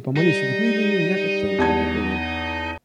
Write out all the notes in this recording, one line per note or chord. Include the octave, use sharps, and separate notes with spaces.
G3 D#4
E2 A5 G#6